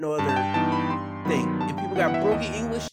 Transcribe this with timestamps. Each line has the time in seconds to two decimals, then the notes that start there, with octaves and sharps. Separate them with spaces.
0.19 G2 A5
0.29 A5
0.36 G5
0.54 E3 B3 D#4 A5
0.72 B5
0.90 G2 C6
1.25 D#3 F#3 B3 B5
1.60 G2 A5
1.78 G5
1.96 E3 B3 E4 F#5
2.08 F#5
2.14 E5
2.31 D#2 D#5